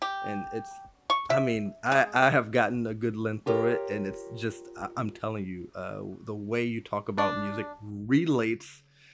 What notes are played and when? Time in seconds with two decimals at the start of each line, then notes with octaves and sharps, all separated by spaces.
0.02 G4
1.10 C#6
1.30 E5
1.92 G#3
3.46 F4 G4 A#4 C#5
7.18 D4